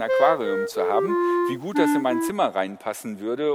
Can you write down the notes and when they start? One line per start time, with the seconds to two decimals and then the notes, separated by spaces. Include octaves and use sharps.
0.09 C5
0.42 A#4
0.76 A4
0.92 G4
1.08 F4
1.75 D4
2.08 E4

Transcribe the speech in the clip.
Aquarium zu haben, wie gut das in mein Zimmer reinpassen würde.